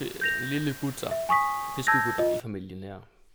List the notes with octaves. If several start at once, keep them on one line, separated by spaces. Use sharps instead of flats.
G6 A#6 F7
E5
G#5 C#6 D#6 B6
A5 E6 G6 G#6 A#6
F4 D#5